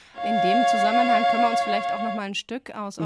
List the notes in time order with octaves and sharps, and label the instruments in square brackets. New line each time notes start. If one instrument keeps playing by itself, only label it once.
[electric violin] C#5 F5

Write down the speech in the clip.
In dem Zusammenhang können wir uns vielleicht auch noch mal ein Stück aus mhm.